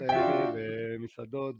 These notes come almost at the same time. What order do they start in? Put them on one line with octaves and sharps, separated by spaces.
G5 E5 F#4 F4 D4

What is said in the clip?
האלה, ומסעדות,